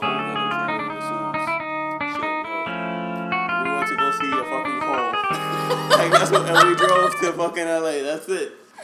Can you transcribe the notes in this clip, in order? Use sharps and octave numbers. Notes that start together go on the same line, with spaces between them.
D3 F#3 A3 C#4 G#4
A4
G#4
F4
D#4
D4
D#4
D#4
E4
D#4
D4
D4
D#4
E4
F3 A3 C#4
F#4
F4
F4
A4
A4
A4
D4
D#4
D4
D#4
F4
F#4
G#4
G4
D#3 G3 C4 G#4
A4
D5
D#5
D5